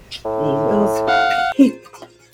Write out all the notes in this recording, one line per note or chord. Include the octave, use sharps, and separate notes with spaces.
A2
F5 F#5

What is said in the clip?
mm, Man, those people